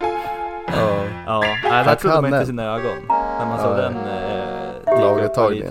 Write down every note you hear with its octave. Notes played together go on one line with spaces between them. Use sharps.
F4 A4 G#5
F2
G#6 A6 B6 C7 D7 F7
F#4 G#4 F5 G5 G#5
G4 C#5
G#3 A#3 C#4 A#5
F#3 A#3
G#2 D#4 G4 E5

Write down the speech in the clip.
ja. ja, nej, där Han trodde man inte sina ögon. När man såg Nej. den eh, dyka upp Laguttagningen.